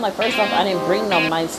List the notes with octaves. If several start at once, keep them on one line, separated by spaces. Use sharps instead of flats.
A3
A#3 C4
D#4 G4 C5
G#3 C4